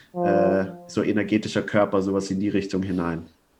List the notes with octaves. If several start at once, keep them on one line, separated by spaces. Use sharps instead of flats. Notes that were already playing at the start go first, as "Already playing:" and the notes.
F3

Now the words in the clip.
äh, so energetischer Körper, sowas in die Richtung hinein.